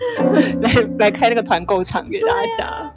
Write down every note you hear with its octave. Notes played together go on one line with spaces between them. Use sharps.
F3 B3 C#4 D4 C5 D5